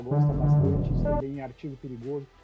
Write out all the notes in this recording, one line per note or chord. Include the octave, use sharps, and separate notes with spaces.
D3
F#1
D3
F#2
E1
E1
D4